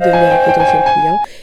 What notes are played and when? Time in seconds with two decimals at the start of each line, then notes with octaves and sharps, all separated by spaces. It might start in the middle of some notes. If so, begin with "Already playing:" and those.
Already playing: C5 D#5 F5
0.13 G#5
0.31 G5
0.49 G5
0.60 G#5
0.68 G5
0.86 G#5